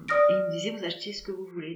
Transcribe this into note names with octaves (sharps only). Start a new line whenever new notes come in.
D5 D#6 F6 A#6 D7